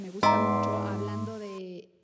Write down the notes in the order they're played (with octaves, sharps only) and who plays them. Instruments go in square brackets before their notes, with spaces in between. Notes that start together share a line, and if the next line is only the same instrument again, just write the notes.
[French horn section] E2 [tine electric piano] G#2 E5 D6 [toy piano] D#5 A#5 [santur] C6